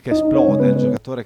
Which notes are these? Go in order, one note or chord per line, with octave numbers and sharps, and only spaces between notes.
D#2 D#4 D#5
C#4 C#5
C#3 G#3
B3 B4
B4